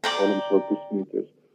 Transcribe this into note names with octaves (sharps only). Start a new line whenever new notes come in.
D5 G5 A#5